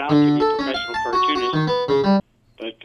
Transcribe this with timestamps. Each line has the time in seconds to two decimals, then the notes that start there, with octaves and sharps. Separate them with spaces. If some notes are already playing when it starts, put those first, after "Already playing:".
0.09 D3
0.40 A4
0.59 C#4
0.74 F5
0.94 A5
1.13 F#4
1.35 F#4
1.53 D#3
1.67 B3
1.88 C#3
2.04 G3